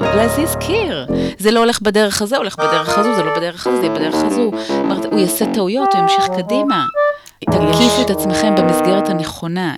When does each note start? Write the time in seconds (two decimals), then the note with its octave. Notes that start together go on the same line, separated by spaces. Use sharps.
0.01 D1 A#4 C#5 D#5
1.08 F1 D5
2.59 A#4 D#5 G5 D6 G6
2.87 F4 A#4 D#5 D#6
3.03 A4 D5
3.24 A4 D5
3.66 B2
3.83 A2
3.99 B1
4.13 D#2
4.30 G2
4.52 A2
4.69 C#2
4.84 A1
4.97 A2
5.11 D#3
5.26 A2
5.41 F#1
5.80 G4
6.26 F#3
6.46 G#3
6.69 E6
6.96 D5
7.47 E2 G#3
8.13 D#3
8.58 B3